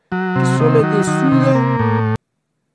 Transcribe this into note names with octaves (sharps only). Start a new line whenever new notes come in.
F#3
C3
D#3
F#3
D#3
C3
A#3
A2